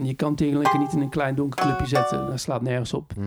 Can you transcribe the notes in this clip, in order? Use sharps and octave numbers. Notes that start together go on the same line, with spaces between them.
G4 G#4 C6
F#3 F#4
F#4 D5